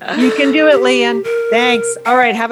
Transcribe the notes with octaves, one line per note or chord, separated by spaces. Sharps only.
A4
G4
A#4
F#5